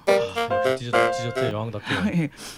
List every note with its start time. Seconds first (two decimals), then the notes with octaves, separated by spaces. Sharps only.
0.08 G3 A#4 D5
0.36 A#3
0.50 C5 F5
0.65 C3
0.93 A#2 C5 F5
1.36 C3